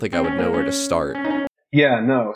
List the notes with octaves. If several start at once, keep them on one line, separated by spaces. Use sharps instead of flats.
C4
C#4
A#3
C#4
C#4
D#4
C#4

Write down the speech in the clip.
think I would know where to start. Yeah, no.